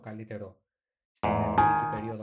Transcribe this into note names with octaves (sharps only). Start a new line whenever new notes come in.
E2 G#2
D#3 G#5